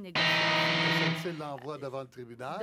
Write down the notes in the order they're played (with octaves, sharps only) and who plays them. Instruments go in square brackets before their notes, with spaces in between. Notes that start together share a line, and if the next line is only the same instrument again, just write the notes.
[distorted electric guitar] E3 D#4